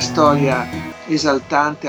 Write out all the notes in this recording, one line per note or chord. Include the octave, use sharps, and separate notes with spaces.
B2
D3
F#5
D#4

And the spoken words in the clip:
storia esaltante